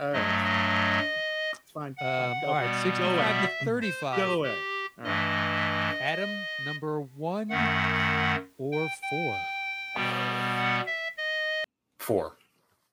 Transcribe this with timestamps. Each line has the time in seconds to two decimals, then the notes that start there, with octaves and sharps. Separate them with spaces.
0.13 G2 F#3 A3 D#5
0.44 D#5
1.97 F#5
2.59 B2 G3 B3
3.20 E5
3.81 C5
4.12 G4
4.43 G4
5.04 G2 E3 A3 D#5
7.49 F#2 D#3 A3 F#5
8.72 G5
9.02 G5
9.95 B2 G3 B3
10.56 F#5
10.87 E5
11.17 D#5